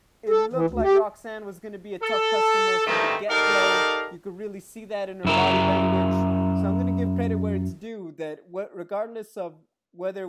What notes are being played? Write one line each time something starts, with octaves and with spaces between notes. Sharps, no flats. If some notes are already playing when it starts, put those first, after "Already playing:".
A4
E3
D2
G4
A4
G2 D#3 E3 A3 A#3 C4
D#4 G4 A4 A#4 D5 F5
F#2 E4 A#4